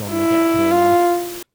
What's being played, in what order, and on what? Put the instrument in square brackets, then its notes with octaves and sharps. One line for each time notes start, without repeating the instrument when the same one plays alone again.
[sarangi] E4
F4